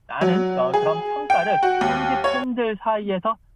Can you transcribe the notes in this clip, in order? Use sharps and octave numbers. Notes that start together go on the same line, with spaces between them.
F#3
G#4
G5
F#4
D#2
C#5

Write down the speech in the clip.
라는 어, 그런 평가를 현지 팬들 사이에서